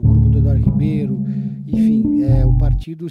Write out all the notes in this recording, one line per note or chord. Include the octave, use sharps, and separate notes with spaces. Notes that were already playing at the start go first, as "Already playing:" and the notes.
D2 A2 C#3
C#3 G3 G#3
A3
D4
F#1 B2